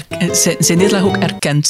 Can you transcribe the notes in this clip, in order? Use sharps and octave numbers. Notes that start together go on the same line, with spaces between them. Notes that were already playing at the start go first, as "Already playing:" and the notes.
E3
G#4 C5
A4
A3 D#4 F#4 G#4 A#4
A#2 G3 F#5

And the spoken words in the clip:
zijn, zijn nederlaag ook erkend.